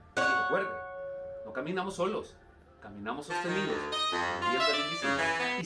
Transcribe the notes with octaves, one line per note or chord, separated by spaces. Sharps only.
C#5 F#5
F3
D#3
D2
D#5
F2
F4
E5
D5
C#3
E3
B3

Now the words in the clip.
Y recuerde, no caminamos solos, caminamos sostenidos, como viendo al invisible, y